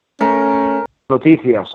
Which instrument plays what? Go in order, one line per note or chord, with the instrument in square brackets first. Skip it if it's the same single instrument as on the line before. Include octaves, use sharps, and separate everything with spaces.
[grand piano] A3 [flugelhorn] C#4 [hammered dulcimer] A#4